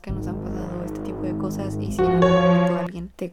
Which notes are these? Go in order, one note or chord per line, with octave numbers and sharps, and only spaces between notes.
G#1
F3 F#4
C#5